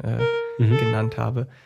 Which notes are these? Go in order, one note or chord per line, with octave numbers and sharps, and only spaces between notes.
A#4
A4